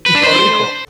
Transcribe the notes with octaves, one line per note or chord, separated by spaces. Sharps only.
B4
D4
C5